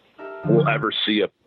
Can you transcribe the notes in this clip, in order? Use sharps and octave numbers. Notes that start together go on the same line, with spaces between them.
G4 A4 A#4 E5 F6
D#2 D3 F3
D6 F6 G#6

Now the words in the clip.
we'll ever see a